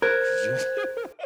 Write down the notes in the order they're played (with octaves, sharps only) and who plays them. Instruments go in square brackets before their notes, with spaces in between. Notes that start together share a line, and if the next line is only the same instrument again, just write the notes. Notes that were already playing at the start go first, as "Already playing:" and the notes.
[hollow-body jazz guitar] A#4 [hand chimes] C5 F#6 G#6